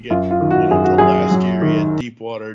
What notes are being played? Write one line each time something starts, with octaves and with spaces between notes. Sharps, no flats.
F#2 F4
F4
D#3
F#4
F#2 G#4
F#4
F#2 G#4
F#3
D#3